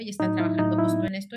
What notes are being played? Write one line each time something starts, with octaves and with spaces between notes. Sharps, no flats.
A2 F#3 D#4
E4
A2 F#3 D#4
E4